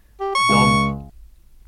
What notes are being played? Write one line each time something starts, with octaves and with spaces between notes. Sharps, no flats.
G4
C#6
C#2